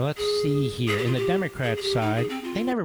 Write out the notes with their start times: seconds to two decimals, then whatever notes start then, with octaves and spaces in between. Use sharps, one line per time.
0.17 G#4
0.88 G#4
0.98 G4
1.06 F4
1.16 G4
1.64 G#4
1.77 G#4
1.83 G4
2.01 D#4
2.16 G#4
2.29 C4
2.44 F4